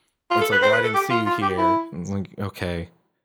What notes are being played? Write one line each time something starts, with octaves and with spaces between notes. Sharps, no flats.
F4
A4
B4
C5
B4
A4
G4
F4
F4
G4
E4